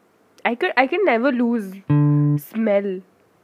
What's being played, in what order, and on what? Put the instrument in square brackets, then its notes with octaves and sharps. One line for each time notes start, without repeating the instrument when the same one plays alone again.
[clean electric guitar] D3